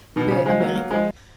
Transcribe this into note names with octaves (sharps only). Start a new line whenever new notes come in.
B2 D#3
C#3 F3
F3 G#3
F#3 A#3
F#3 A#3
F3 G#3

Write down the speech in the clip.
באמריקה.